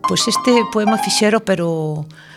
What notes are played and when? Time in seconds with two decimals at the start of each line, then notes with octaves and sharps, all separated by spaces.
0.04 C6
0.20 D6
0.35 C6
0.52 A#5
0.87 G5
0.98 G#5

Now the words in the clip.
Pois pues este poema fixero, pero...